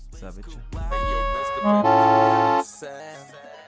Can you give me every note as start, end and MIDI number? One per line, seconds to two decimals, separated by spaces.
0.91 1.71 73
1.63 1.82 56
1.84 2.50 45
1.84 2.60 61
1.84 2.60 65
1.84 2.60 69